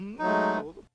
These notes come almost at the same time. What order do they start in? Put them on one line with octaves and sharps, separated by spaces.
D#4 F#3 A3 G#3